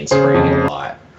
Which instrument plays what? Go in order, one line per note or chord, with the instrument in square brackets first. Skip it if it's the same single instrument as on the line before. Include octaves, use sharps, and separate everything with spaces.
[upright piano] C#3 G#4 C5
F2